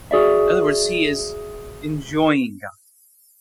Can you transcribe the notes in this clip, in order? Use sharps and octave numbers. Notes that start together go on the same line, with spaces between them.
F#4 G#4 D5 E5